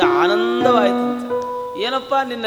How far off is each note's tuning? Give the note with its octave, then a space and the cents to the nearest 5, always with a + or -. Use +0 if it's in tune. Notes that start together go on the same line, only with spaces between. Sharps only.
F4 +25
B3 -20
B4 +0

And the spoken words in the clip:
ಆನಂದವಾಯಿತಂತೆ. ಏನಪ್ಪ ನಿನ್ನ